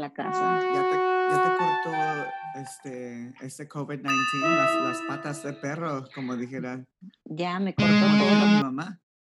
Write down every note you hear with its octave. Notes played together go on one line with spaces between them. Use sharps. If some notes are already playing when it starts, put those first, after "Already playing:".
F#4
A5
G5
D#6 A6 E7
E4 E5
G#3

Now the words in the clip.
la casa. ¿Ya te, ya te cortó este, este COVID-19, las, las patas de perro, como dijera, Ya me bueno, cortó como dijera todo. mi mamá?